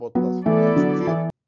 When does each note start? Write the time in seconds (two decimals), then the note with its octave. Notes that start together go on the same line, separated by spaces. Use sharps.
0.15 F#3 B3
0.46 E3 A3 B3 E4 A4 D5
0.76 D3 F#3
1.07 E3